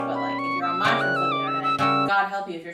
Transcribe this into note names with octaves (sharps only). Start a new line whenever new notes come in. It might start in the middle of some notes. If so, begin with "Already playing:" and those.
Already playing: B2 G3 A#3 C#4 G4
B5
C#6
E6
C#3 G3 C#4 E4 A#4 D6
F#6
E6
D6
E6
E6
C#3 G3 C#4 F#4 A#4 E6